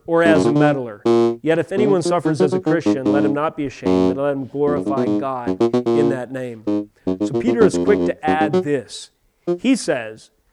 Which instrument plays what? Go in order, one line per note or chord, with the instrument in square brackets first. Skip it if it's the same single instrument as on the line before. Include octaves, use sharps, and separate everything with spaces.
[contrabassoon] G#2
F#2
A#2
D3
A#2
B2
D3
F3
D#3
F#3
F#3
D#3
G#2
G#2
F#2
F2
F#2
G#2
B2
G#2
F#2
A#2
B2
A#2
G#2
F#2
G#2
A#2
A#2
F#2
F2
F#2
F2
F#2
G#2
F#3
F3